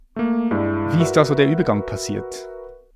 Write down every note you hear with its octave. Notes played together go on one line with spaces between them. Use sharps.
A3 A#3
G2 G#3 E4 D5
F#4 A#4 B4 E5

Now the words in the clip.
wie ist da so der Übergang passiert?